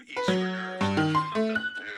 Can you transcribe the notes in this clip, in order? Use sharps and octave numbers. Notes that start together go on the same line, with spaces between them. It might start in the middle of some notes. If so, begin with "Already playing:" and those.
B4
F#3
G2
D#3
C6
A3
F#6